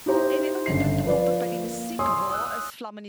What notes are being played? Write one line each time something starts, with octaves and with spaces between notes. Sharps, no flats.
D#4 E4 G4 C5 A#5
G1 C#3 C7
F3 B4 D5
A#3
C#5 G#5 C6 D#6 E6
D#6 E6 F#6